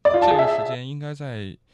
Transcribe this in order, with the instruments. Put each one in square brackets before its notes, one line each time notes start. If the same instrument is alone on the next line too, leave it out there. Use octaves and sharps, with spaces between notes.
[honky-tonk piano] D5
F4
A5
G#4
E5